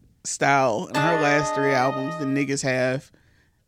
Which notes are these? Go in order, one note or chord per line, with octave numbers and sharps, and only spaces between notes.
D4 G#4 D#5 A5